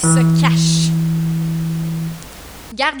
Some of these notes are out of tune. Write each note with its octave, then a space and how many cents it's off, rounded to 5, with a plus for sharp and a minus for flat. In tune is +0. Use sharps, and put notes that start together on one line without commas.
E3 -15